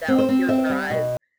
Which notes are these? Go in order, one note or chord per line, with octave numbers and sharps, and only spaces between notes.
C4
C5
C4
C4 E5
G3
B2